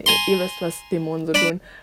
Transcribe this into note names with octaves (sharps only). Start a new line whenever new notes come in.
G#5 A#5 C6
D4 D5 B5